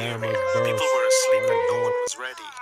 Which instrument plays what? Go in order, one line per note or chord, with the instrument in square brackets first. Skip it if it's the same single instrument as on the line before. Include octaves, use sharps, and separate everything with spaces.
[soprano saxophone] C#5
C5
A#4
B4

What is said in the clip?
area. People were asleep and no one was ready.